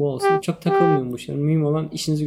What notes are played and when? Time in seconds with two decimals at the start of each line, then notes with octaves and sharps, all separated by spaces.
0.22 G4
0.68 G4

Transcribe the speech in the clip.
bu olsun. Çok takılmıyorum bu işlere. Mühim olan işinizi